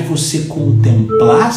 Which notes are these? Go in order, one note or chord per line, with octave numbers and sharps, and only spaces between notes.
A2
A4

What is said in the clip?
de você contemplar as